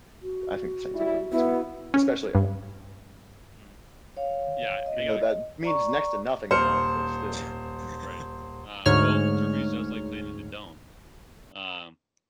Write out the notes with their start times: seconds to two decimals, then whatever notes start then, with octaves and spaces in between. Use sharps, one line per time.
0.22 F#4
0.94 G3 E4
1.32 B3 E4
1.94 C#4
2.35 G2
4.17 C#5 F5
4.86 D#5
5.63 D5 A#5 C#6
6.51 D#1 C5 F6 C#7
8.86 D2 G#2 C#5 F6